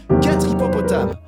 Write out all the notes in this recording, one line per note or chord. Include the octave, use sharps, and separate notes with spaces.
E2 C3 D#3 F#3 A#3 G4
C5
B4
A#4
G3 A4